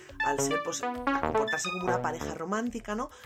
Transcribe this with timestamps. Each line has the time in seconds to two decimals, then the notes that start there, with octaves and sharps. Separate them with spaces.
0.20 A5
0.38 C#3
0.51 D5
0.83 B3
1.07 C#4
1.22 D#2
1.35 A3
1.48 A6
1.64 D#6
1.87 B2
2.20 D2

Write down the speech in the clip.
al ser, pues, a comportarse como una pareja romántica, ¿no?